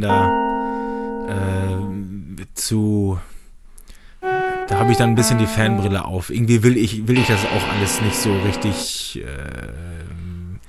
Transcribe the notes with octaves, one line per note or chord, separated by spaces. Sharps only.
A3 C4 A#4 A#5 F#6
F#4
G4
A3
G3
B3 C#4 G4 A#4 D5 A5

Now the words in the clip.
da äh, zu. Da habe ich dann ein bisschen die Fanbrille auf. Irgendwie will ich, will ich das auch alles nicht so richtig. Äh,